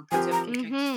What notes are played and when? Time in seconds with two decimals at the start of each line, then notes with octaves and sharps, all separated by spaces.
0.11 F3 C4 G4 A#4 G#5
0.32 A#5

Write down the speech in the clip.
un podium, quelqu'un qui mm-hmm.